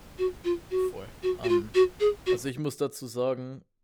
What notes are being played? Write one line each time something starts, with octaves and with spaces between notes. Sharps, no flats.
F#4
F4
F#4
F#4
F#4
F4
F#4
G#4
F#4